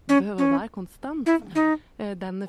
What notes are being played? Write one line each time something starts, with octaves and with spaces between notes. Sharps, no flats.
C#4
C#4
E4
D#4